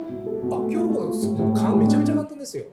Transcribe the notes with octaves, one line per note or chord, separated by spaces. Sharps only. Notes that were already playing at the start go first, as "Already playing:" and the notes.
Already playing: E4
B2
A4
B2
A3
F4
A3
F4
A2
A2
G#3
A2
D4
D4